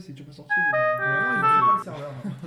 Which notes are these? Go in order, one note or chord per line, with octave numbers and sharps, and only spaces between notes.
G#5
D#5
G4
A4
C#6